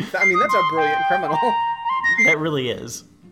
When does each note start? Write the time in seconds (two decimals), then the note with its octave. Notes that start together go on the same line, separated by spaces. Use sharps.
0.20 C7
0.34 D#6
0.49 C6
0.77 G5
1.28 C6
1.33 A#5
1.84 A#5
1.89 C6
2.04 A#6
2.17 C7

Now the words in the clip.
I mean, that's a brilliant criminal. that really is.